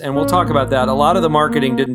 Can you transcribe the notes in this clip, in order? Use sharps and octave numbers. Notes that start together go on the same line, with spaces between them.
A1 A2 C#4
A#3
A3
A#3
A#3